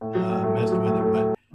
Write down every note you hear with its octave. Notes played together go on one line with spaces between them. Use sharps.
A2
F#3
A2
A3
A2
F#3
A2
A3
A2